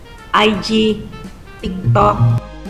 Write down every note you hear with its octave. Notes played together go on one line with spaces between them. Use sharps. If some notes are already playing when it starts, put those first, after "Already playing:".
F#3
A#2
A#1 D#4
A#2 E3